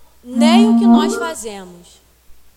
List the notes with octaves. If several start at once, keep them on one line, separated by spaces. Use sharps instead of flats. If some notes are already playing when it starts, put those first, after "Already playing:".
A#3
A#3
A#3
A#3
G4
A#4